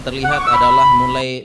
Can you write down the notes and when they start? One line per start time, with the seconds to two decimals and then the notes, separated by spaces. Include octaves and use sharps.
0.24 F#5
0.31 D6
0.39 C#6
0.46 E6
0.53 B5